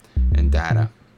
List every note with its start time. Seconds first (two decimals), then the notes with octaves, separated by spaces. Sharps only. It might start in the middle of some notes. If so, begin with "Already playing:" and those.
0.17 B1
0.32 C#2
0.70 A2